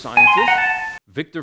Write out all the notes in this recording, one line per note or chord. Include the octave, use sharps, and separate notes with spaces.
G#5
C6
A#5
F#5
A5